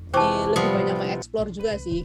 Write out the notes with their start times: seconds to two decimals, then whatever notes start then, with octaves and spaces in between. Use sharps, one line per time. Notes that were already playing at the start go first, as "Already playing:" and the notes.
0.14 C3 E3 C5 G5 A5 C#6 D6
0.56 C3 F3 G3 B3 D#6